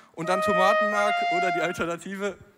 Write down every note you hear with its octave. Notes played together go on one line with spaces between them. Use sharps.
D#5
F5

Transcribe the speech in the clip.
und dann Tomatenmark oder die Alternative